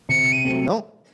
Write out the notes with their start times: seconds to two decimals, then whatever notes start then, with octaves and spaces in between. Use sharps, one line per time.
0.09 C3 C#7
0.33 D#7
0.45 F#3 A3 C4